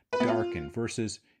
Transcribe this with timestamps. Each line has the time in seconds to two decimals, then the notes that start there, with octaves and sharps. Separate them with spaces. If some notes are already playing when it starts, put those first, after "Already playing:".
0.13 B4
0.20 B3
0.28 F4